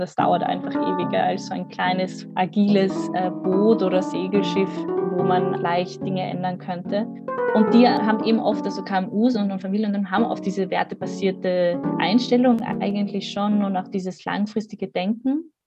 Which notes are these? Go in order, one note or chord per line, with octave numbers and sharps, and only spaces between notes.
C#3 F3 G#3 C4 D4
C#4
C#4
D4
C#3 F3 G#3 C4
E3 G#3 C4
E3 G#3 C4
D#4
E4
D#4
D#4
F3 A3 C#4 E4
D#4
D#4
D4
C#4
F3 A3 C#4 D4
D#4
E4
F#4
G4
D3 G3 A#3 C#4 G4
F#4
G4
D3 G3 A#3 C#4
F#3 A#3 C#4
C5
B4
A#4
A4
F#3 A#3 C#4 G#4
D4
C#4
D#4
D4
F#3 B3 D4
F#3 B3
F#3 A3 C#4 D#4
F#3 A3 C#4
C#4
E3 G3 A#3 D4
E3 G3 A#3
F#3 A#3 C#4